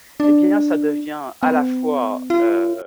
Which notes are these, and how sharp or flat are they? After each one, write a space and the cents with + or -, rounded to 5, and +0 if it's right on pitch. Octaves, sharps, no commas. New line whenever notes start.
D4 +5
C4 -45
F4 -35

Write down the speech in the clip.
eh bien, ça devient à la fois,